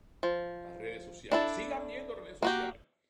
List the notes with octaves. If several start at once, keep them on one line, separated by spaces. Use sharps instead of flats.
F3
D4 E4 A4
A#3 F#4 G4